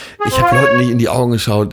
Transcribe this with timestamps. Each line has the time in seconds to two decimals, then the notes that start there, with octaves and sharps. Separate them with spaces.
0.20 G#4
0.31 C4
0.41 F4
0.52 C#5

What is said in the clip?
ich habe Leuten nicht in die Augen geschaut.